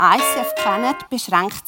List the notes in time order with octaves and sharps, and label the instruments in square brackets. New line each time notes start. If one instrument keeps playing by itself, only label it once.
[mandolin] C#4 A4 F5 [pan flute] D#5
[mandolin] F4 G4